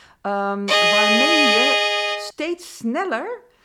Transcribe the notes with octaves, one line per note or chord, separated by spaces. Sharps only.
G#4 D#5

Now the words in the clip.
ehm, waarmee je steeds sneller